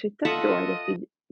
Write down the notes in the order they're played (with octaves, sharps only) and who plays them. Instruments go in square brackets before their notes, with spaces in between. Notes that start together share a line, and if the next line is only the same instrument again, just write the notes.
[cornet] F4 [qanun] A4 E5 F#5 [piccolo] D#5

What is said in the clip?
hogy tök jó, hogy ezt így